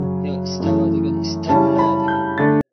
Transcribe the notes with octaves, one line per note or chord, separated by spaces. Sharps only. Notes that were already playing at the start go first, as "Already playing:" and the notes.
Already playing: F#2 C#3 F#3
F#2 E3 A3
C#3 G3 C#4 E4 A5
B5
G6
D3 A3 D4 A6